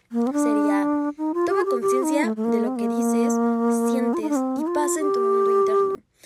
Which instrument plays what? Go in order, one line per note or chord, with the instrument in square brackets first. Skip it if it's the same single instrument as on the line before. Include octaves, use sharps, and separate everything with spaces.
[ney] A#3
C4
D4
D#4
F4
G4
F4
G4
G4
D#4
A3
A3
A#3
C4
A#3
F4
D#4
D4
C4
D#4
F4
G4